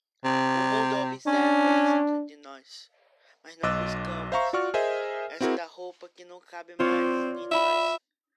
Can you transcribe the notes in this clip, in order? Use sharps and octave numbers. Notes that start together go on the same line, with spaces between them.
C3
C#4 D4
B1 D#5 D6 E6 F#6 A6
C5 E5 F5 A#5 C#6
F4 F#4 D5 C#6 F6
G#4 A#4 C5 D#5 E5 G#5
C4 E4 F#4 G#4 A#4
C4 F4 C#5 D5
E5 B5 E6